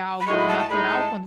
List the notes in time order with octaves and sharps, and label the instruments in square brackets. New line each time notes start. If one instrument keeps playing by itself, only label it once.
[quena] B5
[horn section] A2 G#3 D#4 F#4 [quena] C#6
[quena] B5
A5
A5
[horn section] A2 G#3 D#4 [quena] B5
[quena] A5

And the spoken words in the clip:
algo natural quando